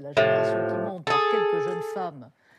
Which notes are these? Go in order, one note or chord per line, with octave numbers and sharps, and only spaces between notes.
A2 C3 F3
G#4 A4